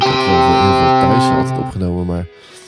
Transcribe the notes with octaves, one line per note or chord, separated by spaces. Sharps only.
C3 G4